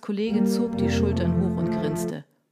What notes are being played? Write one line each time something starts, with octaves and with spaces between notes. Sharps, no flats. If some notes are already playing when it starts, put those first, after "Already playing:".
G3 A#3
F2 C3 G3 A#3
F3 A3
F3 A3